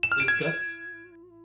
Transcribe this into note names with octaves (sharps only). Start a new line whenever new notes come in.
E7
F6
D7
G#6